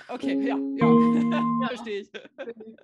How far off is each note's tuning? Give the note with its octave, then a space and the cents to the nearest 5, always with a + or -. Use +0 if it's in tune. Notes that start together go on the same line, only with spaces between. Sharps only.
C#4 -20 G#4 +0
E3 -45 A#3 +0 C6 +0